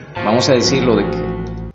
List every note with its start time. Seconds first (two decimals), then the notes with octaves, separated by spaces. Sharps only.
0.16 G#2 F3 F#4 C5 A5
0.63 A1 D2 A2 F3 A#3 C4